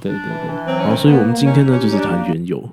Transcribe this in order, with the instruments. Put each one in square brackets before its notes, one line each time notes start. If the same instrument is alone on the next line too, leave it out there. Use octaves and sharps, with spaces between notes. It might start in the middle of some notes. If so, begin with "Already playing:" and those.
[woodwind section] D4
E3
E3
[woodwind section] F#3 [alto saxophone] C4
[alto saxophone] C#4
[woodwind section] D#3 [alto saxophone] C4
[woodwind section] A#3 [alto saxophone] B3
[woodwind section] A#3
[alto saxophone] C#4 [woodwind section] D#4
[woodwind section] G4
[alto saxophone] C#4
[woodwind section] D#4
[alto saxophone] C#4
D4
[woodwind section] A#3